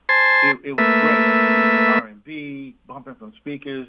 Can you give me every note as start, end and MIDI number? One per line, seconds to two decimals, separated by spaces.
0.09 0.51 72
0.09 0.51 80
0.09 0.51 81
0.09 0.51 84
0.78 1.99 57
0.78 1.99 58
0.78 1.99 71
0.78 1.99 76